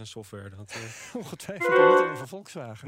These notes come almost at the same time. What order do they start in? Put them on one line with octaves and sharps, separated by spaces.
F4 B4 F#4 C5 D4